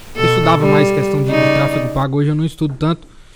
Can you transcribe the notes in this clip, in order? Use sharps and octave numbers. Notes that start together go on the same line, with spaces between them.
B2 A4
G3
C#3 D#4 D5